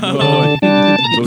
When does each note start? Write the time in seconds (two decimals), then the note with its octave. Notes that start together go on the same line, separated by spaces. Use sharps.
0.21 D3 A5
0.62 G3 D4 A5
1.04 A#5